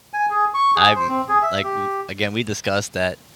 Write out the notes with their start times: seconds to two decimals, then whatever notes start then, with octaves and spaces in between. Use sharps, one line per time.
0.14 G#5
0.30 G#4
0.54 C#6
0.76 G#4
0.96 C5
1.08 C4
1.29 G#4
1.42 E5
1.64 G4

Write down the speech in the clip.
I'm like again we discussed that